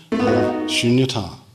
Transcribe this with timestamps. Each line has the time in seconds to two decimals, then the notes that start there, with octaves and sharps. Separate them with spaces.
0.12 A3
0.19 B3
0.27 F#4
0.35 D#4